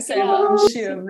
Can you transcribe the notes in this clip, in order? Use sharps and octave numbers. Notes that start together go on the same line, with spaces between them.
G4
G4
G#4
G#4